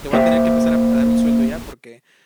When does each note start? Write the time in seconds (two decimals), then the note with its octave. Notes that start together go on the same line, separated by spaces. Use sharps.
0.13 A#3 G4 C5 E5 G5